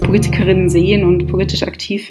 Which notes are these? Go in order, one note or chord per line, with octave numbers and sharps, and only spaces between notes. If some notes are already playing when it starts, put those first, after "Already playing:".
D#2 B2 D3 F3